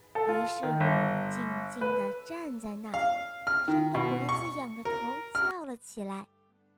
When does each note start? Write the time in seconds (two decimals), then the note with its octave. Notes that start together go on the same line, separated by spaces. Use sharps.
0.15 A4
0.29 F4
0.63 D#3
0.80 G1
1.81 B4
2.94 F5
3.47 F6
3.68 D#3
3.95 B2
4.29 C#6
4.85 A#4
5.35 F6